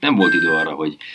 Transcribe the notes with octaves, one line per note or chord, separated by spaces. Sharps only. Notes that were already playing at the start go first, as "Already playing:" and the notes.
G6